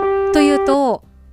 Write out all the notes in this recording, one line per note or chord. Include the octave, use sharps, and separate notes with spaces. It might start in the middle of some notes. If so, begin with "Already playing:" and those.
Already playing: G4
G4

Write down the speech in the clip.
と言うと